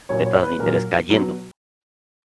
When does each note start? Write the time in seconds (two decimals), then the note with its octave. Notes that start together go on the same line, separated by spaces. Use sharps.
0.09 A#2 F#3 C#5
0.26 C#5
0.43 B4
0.60 A#2 F#3 A#4
1.10 B2 F#3